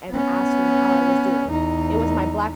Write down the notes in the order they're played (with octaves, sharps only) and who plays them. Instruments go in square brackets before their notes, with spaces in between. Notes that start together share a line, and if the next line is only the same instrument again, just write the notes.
[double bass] B3 C#4
E2 D#4